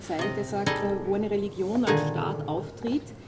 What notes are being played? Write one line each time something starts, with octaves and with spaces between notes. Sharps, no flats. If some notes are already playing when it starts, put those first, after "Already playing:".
C3 D#5
G3 D#4 G#4 A4 D#5
A#2 D3 D#3 D#4 G#4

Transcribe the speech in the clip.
Zeit, der sagt, äh, wo eine Religion als Staat auftritt,